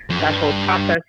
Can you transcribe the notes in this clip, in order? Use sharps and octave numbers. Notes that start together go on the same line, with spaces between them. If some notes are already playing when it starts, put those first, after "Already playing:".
F2
G2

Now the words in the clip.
that whole process.